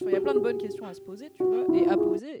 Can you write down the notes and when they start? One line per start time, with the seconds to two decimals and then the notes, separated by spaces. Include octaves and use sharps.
0.01 F#4
0.12 G4
0.24 G#4
0.36 G4
1.40 F#4
1.68 E4
1.75 F4
1.97 G#4